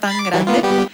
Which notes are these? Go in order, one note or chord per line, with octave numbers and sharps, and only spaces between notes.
B5 A6 C7
D6
E3 F#3 G3
A#3 B3 F4
G3 B3 G4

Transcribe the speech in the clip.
tan grande.